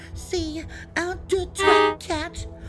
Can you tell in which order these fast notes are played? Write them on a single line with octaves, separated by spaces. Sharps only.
G4 D#4 G#4